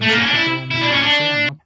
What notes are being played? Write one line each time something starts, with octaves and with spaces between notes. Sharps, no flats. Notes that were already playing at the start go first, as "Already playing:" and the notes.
A3
A#3
C#4
D4
E4
E4
D4
C#4
D4